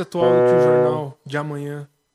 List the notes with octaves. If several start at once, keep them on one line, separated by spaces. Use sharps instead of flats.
B2